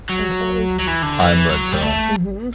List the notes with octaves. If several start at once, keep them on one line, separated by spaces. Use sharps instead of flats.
F#3
F#3
E3
D3
E3
F#3
G3
A3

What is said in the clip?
Okay. I'm red pill. Mhm.